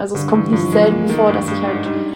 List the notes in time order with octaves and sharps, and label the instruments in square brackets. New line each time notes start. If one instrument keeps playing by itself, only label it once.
[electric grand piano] G2 [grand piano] D3
[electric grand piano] G2 [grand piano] E3
[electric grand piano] G2 [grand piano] F3
[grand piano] F3 [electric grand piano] G#3
[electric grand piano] A#3
[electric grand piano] D#3 [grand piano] A3
[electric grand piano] G2
G2
[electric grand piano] G#2 [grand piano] D4
[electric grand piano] G3 [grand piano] D#4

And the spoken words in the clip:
Also es kommt nicht selten vor, dass ich halt